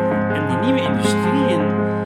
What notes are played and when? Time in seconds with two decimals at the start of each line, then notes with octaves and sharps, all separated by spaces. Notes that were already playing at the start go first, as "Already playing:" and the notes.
Already playing: G#2 F3 G#3 C4
0.11 G#2
0.30 G#3
0.49 F3
0.67 C4
0.86 G#2
1.04 G#3
1.23 F3
1.42 C4
1.60 G#2
1.78 G#3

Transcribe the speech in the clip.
En die nieuwe industrieën,